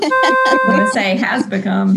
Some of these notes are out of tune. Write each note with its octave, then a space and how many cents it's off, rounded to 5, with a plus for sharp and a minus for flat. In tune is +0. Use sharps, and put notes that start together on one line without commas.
C5 -5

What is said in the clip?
They would say has become.